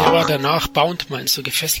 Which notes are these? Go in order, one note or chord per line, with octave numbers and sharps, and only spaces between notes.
C#4 B4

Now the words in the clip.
Der war danach, Bound meinst du, gefesselt.